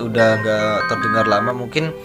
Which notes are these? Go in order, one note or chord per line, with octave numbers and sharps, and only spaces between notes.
G6 A#6
C6
D#6 C#7
C6 G6
D#6 G#6
C6